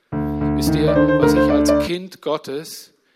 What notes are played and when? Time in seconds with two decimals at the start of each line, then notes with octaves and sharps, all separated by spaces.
0.12 D2
0.41 D2
0.67 D#3
0.88 D5
0.95 D3 C5
1.08 C5
1.22 D2 A#4
1.36 C5
1.50 D3 D5
1.69 D5